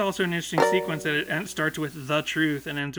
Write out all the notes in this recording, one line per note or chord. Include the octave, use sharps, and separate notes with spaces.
F#3 A#4 D5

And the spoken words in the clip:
also an interesting sequence that it starts with the truth and ends